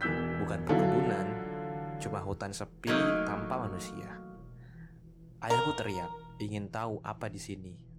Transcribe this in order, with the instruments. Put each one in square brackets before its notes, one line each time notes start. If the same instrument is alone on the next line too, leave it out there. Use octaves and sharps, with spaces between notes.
[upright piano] E1 E3 E6 G6 B6
D3 F3 F#3 E4 F4 A4
[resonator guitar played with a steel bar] F#3 A3 A#3 D#4
[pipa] A#4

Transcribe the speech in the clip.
Bukan perkebunan, Cuma hutan sepi tanpa manusia. Ayahku teriak, ingin tahu apa di sini.